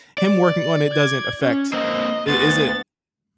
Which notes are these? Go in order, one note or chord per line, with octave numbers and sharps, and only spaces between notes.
D5
G#6
C#4
A#3 C4 D#5
D2 B3 A6